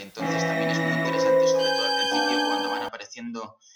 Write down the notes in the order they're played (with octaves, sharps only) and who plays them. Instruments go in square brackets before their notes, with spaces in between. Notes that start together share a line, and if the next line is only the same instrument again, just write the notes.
[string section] E3 A#6 [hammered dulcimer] C#4 F5 G5
[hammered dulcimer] B4 C5
[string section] G#5 G6
[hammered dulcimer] A#3 B3 D4